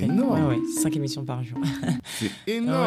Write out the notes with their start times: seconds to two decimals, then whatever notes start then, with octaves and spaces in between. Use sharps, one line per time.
0.09 B3
0.23 C#4
0.37 D#4
0.50 E4
0.77 D#4
1.56 C#4
1.82 B3